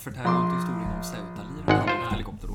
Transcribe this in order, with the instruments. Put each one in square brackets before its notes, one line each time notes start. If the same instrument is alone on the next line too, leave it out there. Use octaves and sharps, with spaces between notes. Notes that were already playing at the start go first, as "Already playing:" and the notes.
[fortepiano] A#1 C6 D6
[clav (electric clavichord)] G#1 G#3 F#5
F4 C5